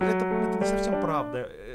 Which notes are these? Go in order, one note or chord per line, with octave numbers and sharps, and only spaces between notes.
F#3
A3
G3
D4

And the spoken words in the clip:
это, это не совсем правда.